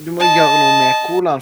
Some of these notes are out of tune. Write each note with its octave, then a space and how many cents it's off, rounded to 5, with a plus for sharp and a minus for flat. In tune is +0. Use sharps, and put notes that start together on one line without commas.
D#5 +0 A5 -15